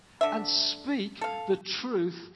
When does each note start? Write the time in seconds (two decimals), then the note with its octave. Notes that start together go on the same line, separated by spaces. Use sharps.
0.21 D3 E5
1.21 A4 F5